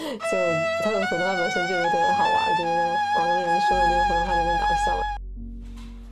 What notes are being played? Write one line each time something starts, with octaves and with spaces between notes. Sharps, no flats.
E5
F#5
G#5
A5
G#5
G#5
G#5